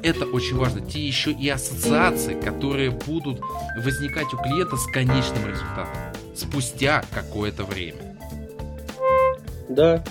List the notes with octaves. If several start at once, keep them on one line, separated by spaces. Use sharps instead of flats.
F#4
A#1 E2 C3
B1
A#3 D#4 G4 G#4
C6
F5
G6
G6
C#7
C6
F5
D#6
C6
C7
C2
C5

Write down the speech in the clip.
это очень важно. Те еще и ассоциации, которые будут возникать у клиента с конечным результатом спустя какое-то время. Да,